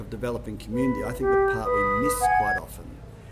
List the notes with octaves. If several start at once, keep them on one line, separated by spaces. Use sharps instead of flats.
B4
G4
B4 D#6
F#5 G#5 G#6
G#6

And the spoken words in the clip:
of developing community, I think the part we miss quite often